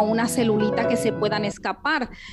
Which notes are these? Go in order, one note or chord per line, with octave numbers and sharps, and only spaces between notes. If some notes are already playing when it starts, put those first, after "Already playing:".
Already playing: F#2 E5 G#5
E3
B3
C#2
F#3
B4
C#4 C#5
E1 B4 E5
C#3
E3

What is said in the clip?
una celulita que se puedan escapar,